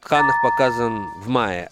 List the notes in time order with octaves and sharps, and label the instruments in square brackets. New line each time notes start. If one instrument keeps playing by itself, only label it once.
[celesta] A#5 D6 A6